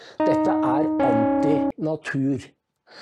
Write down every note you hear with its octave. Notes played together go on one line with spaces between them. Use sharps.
D#4
C#4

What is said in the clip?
Dette er antinatur.